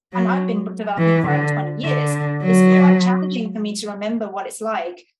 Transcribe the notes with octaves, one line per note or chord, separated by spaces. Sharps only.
F#3
E3
D3
D3
F#3